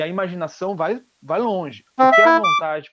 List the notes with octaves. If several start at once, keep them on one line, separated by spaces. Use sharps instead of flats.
C4
E5
E4
D6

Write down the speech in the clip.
a imaginação vai, vai longe. O que a vontade